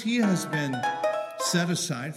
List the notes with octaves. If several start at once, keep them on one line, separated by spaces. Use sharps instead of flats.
D#3 A3 F#5
A5
F#5
C#3 E3 G#5
D#5
E5
C5
C#3 F#3 A3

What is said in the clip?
he has been set aside